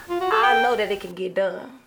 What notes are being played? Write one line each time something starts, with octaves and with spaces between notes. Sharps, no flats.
F4
F#4
A4
G5